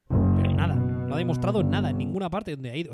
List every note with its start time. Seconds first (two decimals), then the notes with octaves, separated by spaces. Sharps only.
0.11 F#1
0.71 B2
1.56 G1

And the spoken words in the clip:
Pero nada. No ha demostrado nada en ninguna parte donde ha ido.